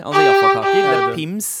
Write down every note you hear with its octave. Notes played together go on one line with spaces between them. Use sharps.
G4
G4